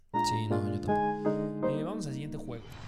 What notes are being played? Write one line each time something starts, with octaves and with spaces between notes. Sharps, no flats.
A#2 G#3 D4 F4 A#5
A#2 G#3 D4 F4
D3 G#3 D#4 G#4 G#5
D3 G#3 D#4 G#4
G3 A#3 D#4 C5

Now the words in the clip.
Sí, no, yo tampoco. Eh, vamos al siguiente juego.